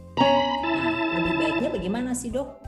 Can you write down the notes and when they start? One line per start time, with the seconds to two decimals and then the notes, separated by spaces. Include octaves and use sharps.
0.17 C#4 A#5 B5
0.63 E4 A5